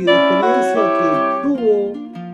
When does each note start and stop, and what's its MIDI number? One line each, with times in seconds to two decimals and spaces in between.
0.07 0.38 61
0.07 0.68 64
0.07 0.39 74
0.42 0.71 66
0.42 1.54 73
0.76 1.36 64
0.76 1.48 67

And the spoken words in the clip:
de experiencia que tuvo